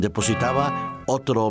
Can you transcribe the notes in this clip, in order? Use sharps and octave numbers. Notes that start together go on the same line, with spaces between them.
F2 C3 F3 A3 G4 C#5